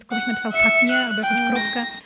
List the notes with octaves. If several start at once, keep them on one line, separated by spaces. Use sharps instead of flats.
F#5
E5 C#7
F#6
G5
A#6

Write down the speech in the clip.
tylko właśnie napisał tak, nie, albo jakąś mm. kropkę.